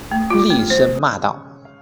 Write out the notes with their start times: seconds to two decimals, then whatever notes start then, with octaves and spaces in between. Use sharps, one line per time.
0.11 A3
0.30 F4
0.51 A3
0.70 C5